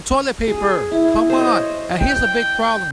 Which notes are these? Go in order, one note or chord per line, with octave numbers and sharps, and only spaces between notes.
G#4
E4
C5 C#5 D#5
G5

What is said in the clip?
toilet paper. Come on. And here's a big problem,